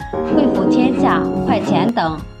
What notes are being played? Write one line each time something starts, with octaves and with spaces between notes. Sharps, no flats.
D#2
D#3 G#3 B3 D#4
D#2
D#3 G#3 B3 D#4
F#2
C#3 F#3
F#2
C#3 F#3
G#1
C#3 F#3 D#4